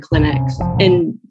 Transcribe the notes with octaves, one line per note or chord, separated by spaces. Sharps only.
E1 C#2 G2 C3
C3 C#4
F#1 C3 F3
A#2 D3 D#3 F3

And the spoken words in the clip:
clinics. And